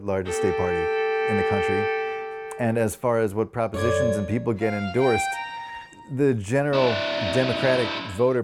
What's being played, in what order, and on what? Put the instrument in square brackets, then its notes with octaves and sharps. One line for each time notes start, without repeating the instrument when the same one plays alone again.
[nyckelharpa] G4 A4
[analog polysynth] F#2 D5 G#6 [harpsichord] D3 C#5
[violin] F5
G5
A#5
[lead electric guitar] D4 E4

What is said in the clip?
largest state party in the country. And as far as what propositions and people get endorsed, the general Democratic voter